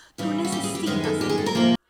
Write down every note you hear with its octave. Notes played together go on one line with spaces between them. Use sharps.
C#3 E3 G3
F#4
G4
G#4
G4
F#2 D#3 G#3 B3 G#4
A4
G4
G#4
A4
A#4
C3 F3 A#3